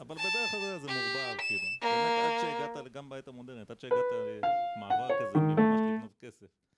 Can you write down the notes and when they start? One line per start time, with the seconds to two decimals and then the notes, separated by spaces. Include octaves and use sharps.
0.18 A5
0.88 G4
1.41 E7
1.82 A#3
3.91 B4
4.43 F5
4.90 F#5
5.09 C#5
5.35 D#3
5.57 A3